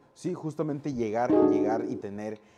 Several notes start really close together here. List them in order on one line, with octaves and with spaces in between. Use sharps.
D#4 G#4 F#4 A4 D4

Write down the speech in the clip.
Sí, justamente llegar, llegar y tener